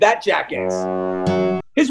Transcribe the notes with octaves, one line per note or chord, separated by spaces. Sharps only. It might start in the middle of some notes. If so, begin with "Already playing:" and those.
F#2
F#3